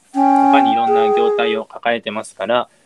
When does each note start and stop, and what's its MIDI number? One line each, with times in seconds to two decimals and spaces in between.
0.15 0.71 61
0.15 1.25 79
0.88 1.58 68